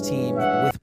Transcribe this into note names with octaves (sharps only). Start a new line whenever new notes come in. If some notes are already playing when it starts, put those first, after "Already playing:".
Already playing: G2 E3 G#3 C#4
E5 F#5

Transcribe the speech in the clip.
team with